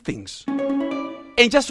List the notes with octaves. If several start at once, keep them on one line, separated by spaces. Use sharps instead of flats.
C#4
C#5
C#4
E4
D5